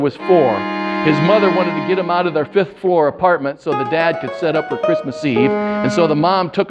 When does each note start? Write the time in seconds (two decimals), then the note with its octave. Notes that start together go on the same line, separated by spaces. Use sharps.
0.19 G3 D#4 F4 G#4
3.72 G#4
3.85 G#4
4.00 E5
4.14 F#5
4.27 C#5
4.43 F5
4.55 F#5
4.71 A#4
4.83 D#5
5.36 G#3 G#4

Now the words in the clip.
was four. His mother wanted to get him out of their fifth floor apartment so the dad could set up for Christmas Eve. And so the mom took